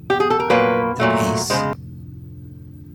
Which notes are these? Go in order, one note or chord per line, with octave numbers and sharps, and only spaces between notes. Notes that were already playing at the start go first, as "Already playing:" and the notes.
G4
G#4
A4
A#4
A#2 F#3 A#3 B4
A#2 F#3 A3
C#3 E3 G#3 C5